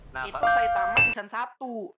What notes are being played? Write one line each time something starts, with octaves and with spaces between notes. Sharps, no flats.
F5 D6 G6
E7